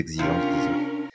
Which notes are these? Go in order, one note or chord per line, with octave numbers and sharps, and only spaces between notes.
C3 C#4 D4 F4 A#4